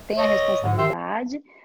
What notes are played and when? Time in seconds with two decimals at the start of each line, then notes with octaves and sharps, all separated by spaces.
0.17 C#5 D#5
0.63 G#2 D3
0.78 D#3 G4 E5 C6